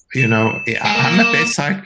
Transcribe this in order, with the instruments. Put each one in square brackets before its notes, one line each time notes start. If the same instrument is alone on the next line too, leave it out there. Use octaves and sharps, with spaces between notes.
[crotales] E7
[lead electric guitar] G#3
[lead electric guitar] A#3 [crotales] E7
[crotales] E7